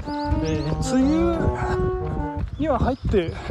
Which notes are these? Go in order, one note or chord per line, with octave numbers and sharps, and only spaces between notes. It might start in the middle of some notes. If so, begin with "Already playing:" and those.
D4
D#4
D#3
C4
F#3
B2
F#4
D#3
D4